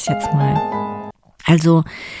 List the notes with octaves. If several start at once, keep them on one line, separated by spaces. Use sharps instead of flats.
G#3 F5
A5
G#3 G#5
A5
G#3 B5